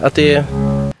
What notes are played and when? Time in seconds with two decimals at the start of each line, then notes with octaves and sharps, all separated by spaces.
0.12 F2
0.47 C#2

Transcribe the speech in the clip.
Att det är